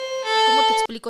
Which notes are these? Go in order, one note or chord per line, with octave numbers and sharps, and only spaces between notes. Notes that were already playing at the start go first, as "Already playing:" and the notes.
Already playing: C5
A4